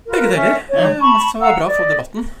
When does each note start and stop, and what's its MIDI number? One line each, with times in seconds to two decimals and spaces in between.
0.07 0.31 65
0.07 0.31 70
0.07 0.31 71
0.33 0.55 61
0.33 0.55 76
0.69 0.90 73
1.00 1.29 81
1.00 1.29 83
1.00 1.29 85
1.40 1.57 77
1.40 1.57 78
1.40 1.57 82
1.40 1.57 88
1.67 1.97 74
1.67 1.97 75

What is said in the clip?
Begge deler. Ja. Eh, men så det er bra å få debatten.